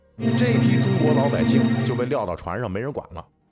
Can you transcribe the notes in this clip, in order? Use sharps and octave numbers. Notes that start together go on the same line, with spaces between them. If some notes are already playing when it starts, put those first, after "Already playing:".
A2 C3 A#3 A#6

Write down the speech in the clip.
这批中国老百姓就被撂到船上，没人管了。